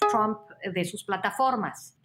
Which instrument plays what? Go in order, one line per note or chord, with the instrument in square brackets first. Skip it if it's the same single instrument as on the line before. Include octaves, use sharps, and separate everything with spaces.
[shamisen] G#4 E5 G#5